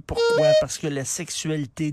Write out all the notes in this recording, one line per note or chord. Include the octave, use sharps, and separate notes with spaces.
A#4
D#5